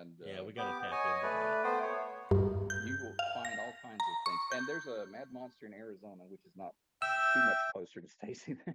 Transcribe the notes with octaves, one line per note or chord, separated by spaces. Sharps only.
B3 G4 D6
C#5 D#5 G#5
A3 B4 D5
A3 B3 C5 G5
C#5
G2
G6
F5
A#6
A#5
C#6
G6
E5 G5 E6